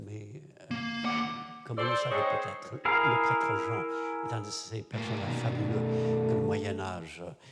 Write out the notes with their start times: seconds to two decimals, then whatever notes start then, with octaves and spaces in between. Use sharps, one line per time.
0.71 A#3
1.05 D#2 F#5 D6
1.77 A4 C5 D5
2.10 G#3 C4 D#4 G#4 C5 C#5
2.85 E4 G#4 A#4 F5
4.94 A2 A#3
5.23 B2 D#3
5.63 A3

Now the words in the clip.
mais euh, comme vous le savez peut-être, le prêtre Jean est un de ces personnages fabuleux que le Moyen Âge